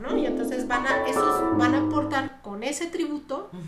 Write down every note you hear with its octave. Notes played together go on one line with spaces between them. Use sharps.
A3 C4 D4 D#4 F4
C#6
A4 C#5 D#5 G5 B5 A6
G#4 A4 C5 F#5 D6 E6
E4 F#4 B5
G#2